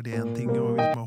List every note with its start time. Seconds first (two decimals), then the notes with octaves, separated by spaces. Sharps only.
0.13 A#2
0.46 G3 A#3
0.78 D#3 D#5 G5